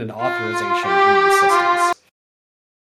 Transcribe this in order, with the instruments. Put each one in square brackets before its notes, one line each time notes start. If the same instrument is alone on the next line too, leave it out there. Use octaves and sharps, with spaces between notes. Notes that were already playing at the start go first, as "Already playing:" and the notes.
[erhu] F4
G4
F4